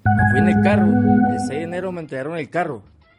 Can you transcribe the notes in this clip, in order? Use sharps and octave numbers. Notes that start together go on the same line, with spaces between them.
G#2 F#5
G#2 G#5
F#5
G#3
G#3
G#2
B3
G#3